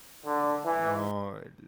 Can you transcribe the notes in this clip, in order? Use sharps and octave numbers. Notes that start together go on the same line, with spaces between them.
D3
E3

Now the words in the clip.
Eh, no,